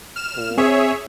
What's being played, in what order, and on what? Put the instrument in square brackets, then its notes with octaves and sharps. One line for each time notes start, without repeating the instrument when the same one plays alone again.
[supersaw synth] F6 E7
[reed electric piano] C4 [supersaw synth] G#4 C#5 E5